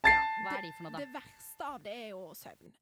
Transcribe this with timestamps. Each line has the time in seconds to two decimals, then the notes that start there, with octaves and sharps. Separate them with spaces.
0.04 A5 A6 C7